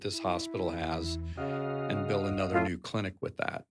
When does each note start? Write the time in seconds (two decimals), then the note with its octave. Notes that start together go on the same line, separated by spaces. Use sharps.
0.12 E4
0.81 E2
1.37 C#3 F#4 D#5 F5
2.52 A2 F4